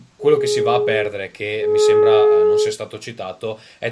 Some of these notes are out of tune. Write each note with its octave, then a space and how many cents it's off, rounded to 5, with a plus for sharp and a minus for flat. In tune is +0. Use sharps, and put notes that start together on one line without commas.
G#4 +10
G#4 +35